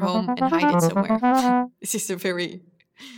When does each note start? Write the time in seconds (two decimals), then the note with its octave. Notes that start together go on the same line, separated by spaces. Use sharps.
0.01 G3
0.14 A3
0.28 B3
0.41 C4
0.51 E4
0.62 D4
0.72 F3
0.81 E3
0.95 G3
1.09 A3
1.23 B3
1.32 C4
1.41 B3